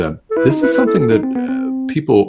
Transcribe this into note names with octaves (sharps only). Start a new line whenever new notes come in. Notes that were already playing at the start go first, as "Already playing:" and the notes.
A4
E4 B4
D#4
E4 B4
B4
A4
A4
D#4
C4
B3
C4